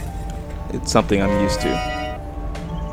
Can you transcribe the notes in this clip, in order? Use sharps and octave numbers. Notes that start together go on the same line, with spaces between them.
D#4 C5
D#5 F#5 B5 F6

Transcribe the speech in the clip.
it's something I'm used to.